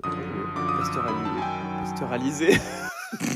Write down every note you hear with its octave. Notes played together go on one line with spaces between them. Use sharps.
F#2 D3 F3 D#6
F#2 D3 F3 D6
D#6
E6
D#6
F#2 D#3 F#3 B5
A5
G#5
G5
F#2 D#3 F#3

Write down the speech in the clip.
Oui, pour- oui. pasteurali- pasteuralisé.